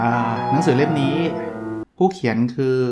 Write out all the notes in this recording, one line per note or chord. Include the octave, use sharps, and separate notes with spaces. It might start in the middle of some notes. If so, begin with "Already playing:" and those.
Already playing: F#3
B2 B5
B2 G#5
F#3 F#5
A2 F5
F5
F3 E5
A#4
A2 B4
A2